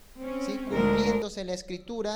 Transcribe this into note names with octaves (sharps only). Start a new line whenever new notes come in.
C4 C#4
D2 A#2 G#3 D4 A#4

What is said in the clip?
¿sí? cumpliéndose la escritura.